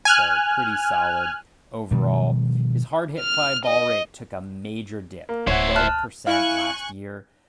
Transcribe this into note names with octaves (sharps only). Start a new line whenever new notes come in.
G#5 F6 F#6
B2 D#3 F3 G3
F6
D#5
A#3
D1 E4 C5 C#5 E5 F#5
A5 F6 F#6
E4 F5 G#5 C#6 F#6